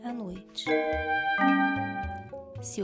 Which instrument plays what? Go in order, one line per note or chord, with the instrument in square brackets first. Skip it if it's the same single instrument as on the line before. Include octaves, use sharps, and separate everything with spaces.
[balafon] D#4 A#4 D#5 [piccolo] G5
[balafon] G3 B3 C#4